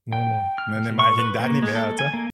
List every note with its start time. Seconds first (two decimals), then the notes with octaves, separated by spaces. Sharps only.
0.12 G5
0.58 F6
0.99 C#6
1.19 B4
1.40 A#3
1.62 G#3
1.75 A4
1.99 G#5
2.14 A#3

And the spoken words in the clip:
Nee, nee. Nee, nee, maar hij ging daar niet mee uit, hè?